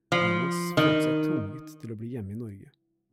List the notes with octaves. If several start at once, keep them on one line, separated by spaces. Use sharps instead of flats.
F3
D#3